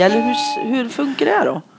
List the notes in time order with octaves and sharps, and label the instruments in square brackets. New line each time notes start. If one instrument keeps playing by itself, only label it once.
[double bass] D4 [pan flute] G#5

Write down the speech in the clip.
Eller hur, hur funkar det då?